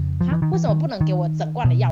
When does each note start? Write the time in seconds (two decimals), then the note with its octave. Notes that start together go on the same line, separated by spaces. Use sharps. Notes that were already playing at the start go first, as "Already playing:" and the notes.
Already playing: F2 C#3
0.21 F3
0.31 E3
0.42 D#3
0.53 E3
0.69 D#3
1.01 D#3
1.64 B2